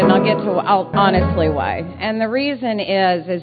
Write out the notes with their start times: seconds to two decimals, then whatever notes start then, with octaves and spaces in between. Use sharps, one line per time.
0.01 D#3 G3 G#3 B3 C#4 E4
0.93 D#3 G#3 A3
1.16 F2 C#4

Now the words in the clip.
and I'll get to I'll, honestly why. And the reason is,